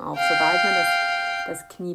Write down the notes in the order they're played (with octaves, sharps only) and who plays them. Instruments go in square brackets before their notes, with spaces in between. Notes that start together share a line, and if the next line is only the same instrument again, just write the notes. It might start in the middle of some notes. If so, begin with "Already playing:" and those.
[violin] F5 G5